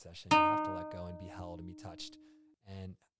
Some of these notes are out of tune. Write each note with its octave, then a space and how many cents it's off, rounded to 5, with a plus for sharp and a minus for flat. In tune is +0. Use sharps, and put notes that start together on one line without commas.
D#4 -20